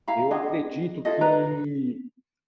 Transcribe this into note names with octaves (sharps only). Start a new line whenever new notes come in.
E4 F5 A#5 B5
D4 G#4 D#5
E4 F4 A4 D#5
A#4 B4 D5 A#5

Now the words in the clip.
Eu acredito que